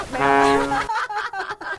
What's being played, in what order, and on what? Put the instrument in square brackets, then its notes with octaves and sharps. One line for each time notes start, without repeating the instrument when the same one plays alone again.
[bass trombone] C#3